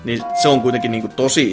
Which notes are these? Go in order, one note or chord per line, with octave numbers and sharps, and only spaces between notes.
F#4 F5 G#5 B5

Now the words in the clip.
niin se on kuitenkin niin tosi